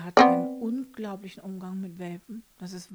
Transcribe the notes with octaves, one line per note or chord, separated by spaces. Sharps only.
B3 C4 D5